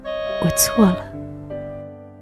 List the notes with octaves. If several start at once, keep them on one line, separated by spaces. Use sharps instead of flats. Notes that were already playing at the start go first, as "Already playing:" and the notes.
C#5 D#5